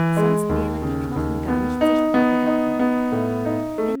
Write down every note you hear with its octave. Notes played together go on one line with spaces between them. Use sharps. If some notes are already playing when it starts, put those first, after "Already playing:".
Already playing: E3
G#3
D#2
C#3
D#2
B3
D#4
B3
D#4
B3
A2
D#4
A3